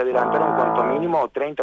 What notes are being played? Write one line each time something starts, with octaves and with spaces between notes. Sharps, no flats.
A1 E3